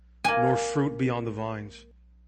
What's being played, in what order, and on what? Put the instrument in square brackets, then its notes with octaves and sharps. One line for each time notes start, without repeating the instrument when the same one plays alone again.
[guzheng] A#3 G#5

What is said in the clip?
nor fruit beyond the vines,